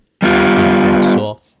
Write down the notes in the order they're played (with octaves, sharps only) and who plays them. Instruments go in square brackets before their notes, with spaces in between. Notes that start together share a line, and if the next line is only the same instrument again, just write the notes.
[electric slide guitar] G3 B3 F4 G4